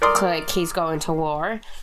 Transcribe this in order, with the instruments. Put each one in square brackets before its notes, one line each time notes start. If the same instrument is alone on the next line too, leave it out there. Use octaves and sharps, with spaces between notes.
[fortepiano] A#4 D5 C6 D#6